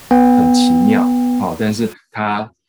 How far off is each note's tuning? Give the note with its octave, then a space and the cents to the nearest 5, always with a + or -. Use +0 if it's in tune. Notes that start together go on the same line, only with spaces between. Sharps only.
B3 +0 G5 +35